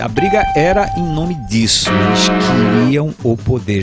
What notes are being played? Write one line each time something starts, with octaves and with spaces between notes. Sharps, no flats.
G5
G#2 F#3 E4 D#5